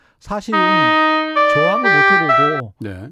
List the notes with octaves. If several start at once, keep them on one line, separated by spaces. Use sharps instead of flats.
D#4
D5
G4
E5